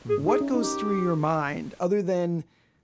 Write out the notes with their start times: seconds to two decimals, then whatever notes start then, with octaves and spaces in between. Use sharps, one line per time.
0.09 G#4
0.27 D#4 G#4
0.41 C#4
0.54 D#4
0.62 G4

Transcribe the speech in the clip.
Mm-hmm. What goes through your mind other than,